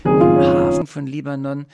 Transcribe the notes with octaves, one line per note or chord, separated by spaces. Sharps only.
F#1 F2 D#3 G#4
F4
C#4